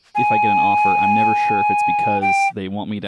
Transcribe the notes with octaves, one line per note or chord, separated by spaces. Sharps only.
G#5
G5